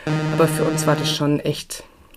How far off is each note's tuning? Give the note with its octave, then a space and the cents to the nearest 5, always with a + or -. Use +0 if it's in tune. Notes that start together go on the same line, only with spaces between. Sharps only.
D#3 -10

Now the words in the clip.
Aber für uns war das schon echt